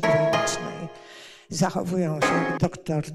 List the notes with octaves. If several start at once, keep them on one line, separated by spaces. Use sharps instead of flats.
E4 A#4 C#5
F4 G#4 D#5
C4 C#4 D#4 F4 F#4 G#4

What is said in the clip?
Granicznej zachowują się jak doktor